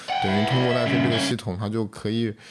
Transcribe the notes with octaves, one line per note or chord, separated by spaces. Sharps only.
F#5 G5
B3 E4
D5 E5
E5
G2 C#3
A#3 C#4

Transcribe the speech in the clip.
等于通过奈飞这个系统，它就可以